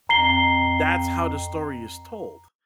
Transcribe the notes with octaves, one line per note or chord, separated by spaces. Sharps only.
F2 A#5 C7 G7